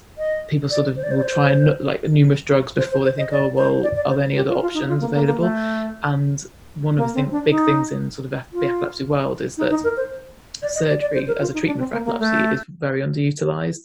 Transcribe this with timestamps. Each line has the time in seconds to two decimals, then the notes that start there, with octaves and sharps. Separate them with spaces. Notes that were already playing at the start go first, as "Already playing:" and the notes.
0.18 D#5
0.70 D5
0.96 C5
1.03 D5
1.11 C5
1.17 D5
1.22 C5
2.79 C5
2.92 C5
3.05 C5
3.18 D#5
3.31 D5
3.57 C5
3.83 D5
3.96 D5
4.09 C5
4.36 G4
4.49 F4
4.62 F4
4.74 D#4
4.88 F4
5.00 A#3
5.14 A#3
5.26 A#3
5.40 A3
6.97 A#3
7.14 C4
7.31 D4
7.49 D#4
8.53 F4
9.57 D#4
9.70 D#4
9.84 A#4
9.97 C5
10.62 D5
10.75 D#5
10.87 D5
11.01 D5
11.14 C5
11.28 A#4
11.40 F4
11.54 D#4
11.66 D4
11.79 C4
11.92 A#3
12.05 A#3
12.19 A3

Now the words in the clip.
people sort of will try and look like numerous drugs before they think, oh well, are there any other options available? And one of the thing, big things in sort of the epilepsy world is that surgery as a treatment for epilepsy is very underutilized.